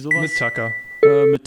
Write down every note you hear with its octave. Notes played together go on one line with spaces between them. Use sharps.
B6
A4